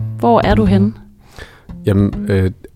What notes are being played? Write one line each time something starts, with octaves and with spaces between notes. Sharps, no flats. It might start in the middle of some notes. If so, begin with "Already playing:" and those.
Already playing: A2
F#2
G#2
G#2
F3
A3
G#3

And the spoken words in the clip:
Hvor er du henne? Jamen, øh,